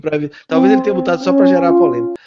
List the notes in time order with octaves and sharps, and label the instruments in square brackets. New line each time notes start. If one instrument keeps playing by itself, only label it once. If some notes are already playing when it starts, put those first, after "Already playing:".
[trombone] C4
C#4
F4